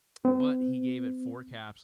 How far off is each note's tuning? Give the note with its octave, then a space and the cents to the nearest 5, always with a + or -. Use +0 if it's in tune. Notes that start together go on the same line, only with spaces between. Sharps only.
C4 -40